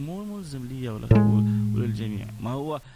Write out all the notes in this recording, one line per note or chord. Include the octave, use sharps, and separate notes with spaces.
A2 G#3